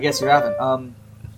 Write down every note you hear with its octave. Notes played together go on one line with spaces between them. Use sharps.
C5
D5
D5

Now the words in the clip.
guess you haven't. Um,